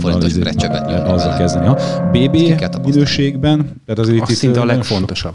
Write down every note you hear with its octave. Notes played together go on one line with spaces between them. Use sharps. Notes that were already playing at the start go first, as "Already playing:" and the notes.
Already playing: C#3
A3
A3
C#3 F5
D#5
C#3 C#5
C#5
C4 D#5
F5
C#3 D#5
F5
F3 C#5
C5
F3 C#5
C#5
F3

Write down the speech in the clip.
forintos precsövet nyomni Azzal vele. kezdeni. Ha. BB minőségben, tehát azért itt, itt szinte a legfontosabb.